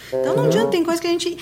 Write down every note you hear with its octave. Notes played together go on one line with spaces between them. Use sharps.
C3
C3
C#3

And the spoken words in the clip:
Então não, adianta, tem coisa que a gente.